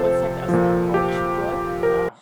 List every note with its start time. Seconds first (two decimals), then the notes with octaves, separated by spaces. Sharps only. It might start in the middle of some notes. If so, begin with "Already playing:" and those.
Already playing: C3 F3 A4 C5
0.49 A#2 F3
0.94 G4
1.83 A#4